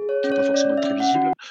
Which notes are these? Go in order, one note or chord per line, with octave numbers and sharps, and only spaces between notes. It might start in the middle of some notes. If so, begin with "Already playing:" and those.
Already playing: G#4
C#5
C#4
C#5
C#4 D5
E5
C#4
F#5
F#4